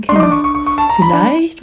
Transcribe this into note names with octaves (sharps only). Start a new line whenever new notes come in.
D4 C6
D#4
D4 D6
C#6
C#6
C#6
C#6
A5
A#5
B5
D4